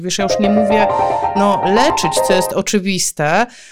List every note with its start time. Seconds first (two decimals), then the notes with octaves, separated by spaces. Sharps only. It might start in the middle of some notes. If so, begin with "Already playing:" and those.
0.20 F5
0.30 C5 D#5
0.44 D5 F5
0.56 D5 F5
0.70 F5 A5
0.80 G5 A#5
0.89 A5 C6
0.99 G5 A#5
1.10 F5 A5
1.22 G5 A#5
1.36 G5 A#5
1.62 G5 A#5
1.76 A5 C6
1.89 A5 C6
2.03 G5 A#5
2.16 C5 D#5
2.29 C5 D#5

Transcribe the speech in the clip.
Wiesz, ja już nie mówię, no, leczyć, co jest oczywiste,